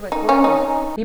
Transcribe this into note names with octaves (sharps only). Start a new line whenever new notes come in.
D#4
C#4
D#4